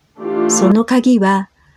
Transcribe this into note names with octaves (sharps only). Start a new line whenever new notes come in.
E3 A3 D4 F4 G4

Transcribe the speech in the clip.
その鍵は